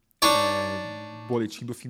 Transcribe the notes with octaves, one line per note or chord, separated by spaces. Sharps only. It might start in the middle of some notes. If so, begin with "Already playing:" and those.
D4 D#4 C#5 D5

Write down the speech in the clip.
É, boletim do fim